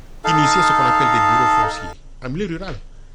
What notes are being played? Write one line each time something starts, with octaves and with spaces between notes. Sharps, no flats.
D#4 A4 F5